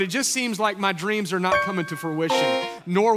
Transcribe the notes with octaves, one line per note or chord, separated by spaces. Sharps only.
D5 C#6 G6 C#7
C4 F4 A#4 A5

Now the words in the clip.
it just seems like my dreams are not coming to fruition, nor